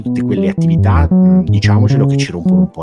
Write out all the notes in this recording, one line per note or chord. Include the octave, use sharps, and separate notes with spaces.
B2
G3
E3
G2
E2
F#3
G#2
G#2
C#3
F#3